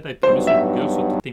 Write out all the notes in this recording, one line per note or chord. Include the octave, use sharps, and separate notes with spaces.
G2 F#3 B3 D#4 F#4 C5
E5